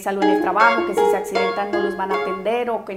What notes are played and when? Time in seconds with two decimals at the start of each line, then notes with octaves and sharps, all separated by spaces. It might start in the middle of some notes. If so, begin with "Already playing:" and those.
0.21 D#4 G#4
0.40 F4
0.60 C#5 F5
0.78 F4
0.97 G#4 A#4
1.35 A#4 C#5 F5
1.73 F4 G#4
2.11 G#4 C#5 F5